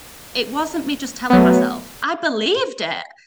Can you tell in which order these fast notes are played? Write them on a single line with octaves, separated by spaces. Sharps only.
B3 F#3 A3